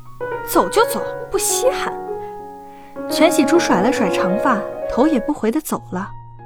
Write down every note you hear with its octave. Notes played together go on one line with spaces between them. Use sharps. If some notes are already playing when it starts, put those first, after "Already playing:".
B4
A#4
B4
C#5
A#4
B4
A#4
G#4
F#4
F#4
A#4
G#4
C#4
D#4
C#4
C#4
A#3
B3
B3
C#4
F4
C#5
D#5
D#5
C#5
B4
C#5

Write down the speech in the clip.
走就走，不稀罕。全喜初甩了甩长发，头也不回的走了。